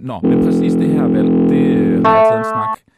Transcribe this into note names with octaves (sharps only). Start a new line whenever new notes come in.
F1
A3